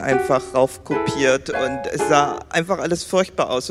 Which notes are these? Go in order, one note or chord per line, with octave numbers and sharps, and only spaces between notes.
F#4 G4
E4 G#4 A4 B4
B4 C#5 F5 G#5
D4 F4 G#4 A4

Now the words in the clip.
einfach raufkopiert und es sah einfach alles furchtbar aus.